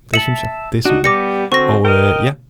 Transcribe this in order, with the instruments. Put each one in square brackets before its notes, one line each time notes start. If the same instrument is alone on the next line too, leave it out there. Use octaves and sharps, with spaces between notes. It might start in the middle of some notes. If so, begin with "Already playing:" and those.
[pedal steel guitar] E5 A5 [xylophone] C#7 F#7
[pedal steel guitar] D4 D#4 [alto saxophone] F#4
[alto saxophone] G3 [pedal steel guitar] B3 G4 [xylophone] D6 A#6 C#7
[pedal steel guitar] D3 F#4 A4 [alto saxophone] C4 [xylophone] C#6 A#6
[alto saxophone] A#4 [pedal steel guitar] D#5 G5